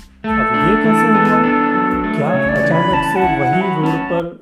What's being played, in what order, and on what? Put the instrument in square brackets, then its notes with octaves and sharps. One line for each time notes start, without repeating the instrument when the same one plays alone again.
[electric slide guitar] A3 [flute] A4
[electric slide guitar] D4
E3
B3
D4
F#3
A3
[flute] C#5
[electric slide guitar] C#3
[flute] D5
[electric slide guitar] E3
[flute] B5
[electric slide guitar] C#4 [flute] A5
[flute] F#5
[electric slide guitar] E4
[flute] F#5
[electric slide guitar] F#3
[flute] B5
[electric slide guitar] C#4 [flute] A5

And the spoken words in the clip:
अब ये कैसे हुआ? क्या अचानक से वही रोड पर